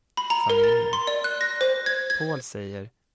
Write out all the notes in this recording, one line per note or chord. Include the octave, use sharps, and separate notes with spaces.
B5
A#5
A#4
A6
C6
D5
F#6
A#6
C5
G#6
G#6